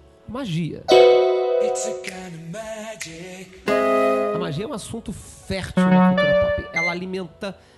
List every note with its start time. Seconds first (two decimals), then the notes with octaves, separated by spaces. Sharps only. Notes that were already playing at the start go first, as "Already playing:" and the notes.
0.88 F#4 B4 C5 D#5 E5 F#5
3.68 G#3 C4 D#5 E5
5.77 F#3
5.91 F#3
6.17 D5
6.76 C7